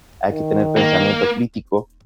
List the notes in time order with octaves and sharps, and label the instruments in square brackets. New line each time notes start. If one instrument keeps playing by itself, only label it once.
[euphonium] D#3
[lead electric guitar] A#3